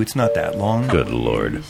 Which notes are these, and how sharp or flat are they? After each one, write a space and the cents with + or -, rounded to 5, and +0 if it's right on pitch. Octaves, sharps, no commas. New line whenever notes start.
A#4 -25 D5 -25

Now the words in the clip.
It's not that long. Good Lord.